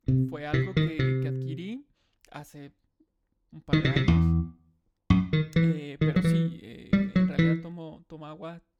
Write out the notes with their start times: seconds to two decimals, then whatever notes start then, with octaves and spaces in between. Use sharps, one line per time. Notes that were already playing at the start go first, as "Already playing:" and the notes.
0.08 C3
0.53 C3
0.77 D#3
0.99 C3
3.73 D#3
3.85 C3
3.96 C3
4.08 E2
5.10 F#2
5.33 D#3
5.56 E3
6.01 D#3
6.16 F#3
6.24 E3
6.93 G3
7.16 F#3
7.39 E3